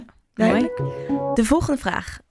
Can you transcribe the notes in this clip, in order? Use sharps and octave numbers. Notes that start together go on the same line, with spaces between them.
B4
C#3
C#4